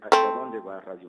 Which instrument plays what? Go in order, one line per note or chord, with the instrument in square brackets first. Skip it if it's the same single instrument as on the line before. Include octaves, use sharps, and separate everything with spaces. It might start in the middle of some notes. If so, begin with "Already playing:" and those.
[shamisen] A3 C4